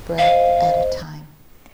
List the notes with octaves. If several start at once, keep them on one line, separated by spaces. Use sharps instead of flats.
C5 D#5 F5